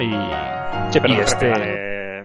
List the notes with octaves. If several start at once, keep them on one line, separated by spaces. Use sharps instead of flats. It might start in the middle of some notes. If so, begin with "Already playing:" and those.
Already playing: F#2 F3
C#5 F5
D#5 F#5
G#2 D#3 F#3 F5 G#5
D#5 F#5
C#5 F5
C#5
C#5
F#3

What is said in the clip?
Y, Sí, pero Y no este- gane...